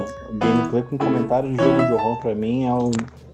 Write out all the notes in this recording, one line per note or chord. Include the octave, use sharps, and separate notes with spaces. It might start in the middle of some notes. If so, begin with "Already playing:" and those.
Already playing: C#5
E3 B3 E4
C#3 A3 E4
E3 C#4 E4 C#5
E5
A5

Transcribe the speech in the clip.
Gameplay com comentário de jogo de horror pra mim é o